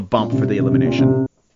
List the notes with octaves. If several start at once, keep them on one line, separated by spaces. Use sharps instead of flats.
A#2
C3
C3
C3
A#2
C3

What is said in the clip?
bump for the elimination.